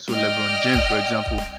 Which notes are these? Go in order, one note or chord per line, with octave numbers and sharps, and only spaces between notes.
D5 D#5 G5 F6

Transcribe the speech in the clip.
So LeBron James, for example,